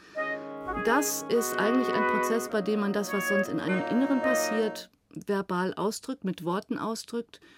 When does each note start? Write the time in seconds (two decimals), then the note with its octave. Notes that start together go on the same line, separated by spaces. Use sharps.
0.15 D#3 G#3 C#4 D#5
0.65 F#4
0.73 G#4
1.31 B2 G#3 B3 F#4
1.90 B4
2.48 A#2 F#3 A#3 D#4 F#4
3.06 C#5
3.63 A#2 F#3 A#3 D#4
4.22 D#5